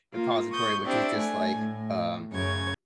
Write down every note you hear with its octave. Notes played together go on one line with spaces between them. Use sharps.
A#3 F4
C#6 D#6 G6
C4 D4 E4 G4
A3 G#5
A2
F#2 C#3 C#5 G#6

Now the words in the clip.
depository, which is just like um